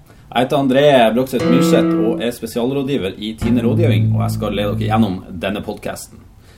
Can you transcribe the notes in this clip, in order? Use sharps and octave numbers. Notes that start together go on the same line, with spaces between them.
E3 F3
A1 A2